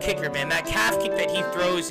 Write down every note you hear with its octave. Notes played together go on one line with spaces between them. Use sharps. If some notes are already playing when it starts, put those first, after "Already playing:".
Already playing: D3 F#3
B3
C4
E4
G3
A4
C4
E4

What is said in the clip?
kicker, man. That calf kick that he throws